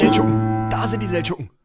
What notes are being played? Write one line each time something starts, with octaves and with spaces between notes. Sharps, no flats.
A2